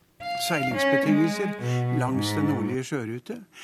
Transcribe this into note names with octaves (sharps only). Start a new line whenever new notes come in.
F5
C#4
G#3
B2
G#2